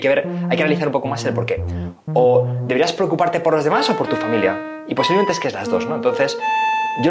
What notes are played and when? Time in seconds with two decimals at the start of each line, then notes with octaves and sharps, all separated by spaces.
0.24 F3
1.05 A#2
1.57 F2
2.07 D#3
2.25 B2
3.71 A4
4.05 D#4
4.98 B5
5.63 A#3
6.06 A#4
6.41 A5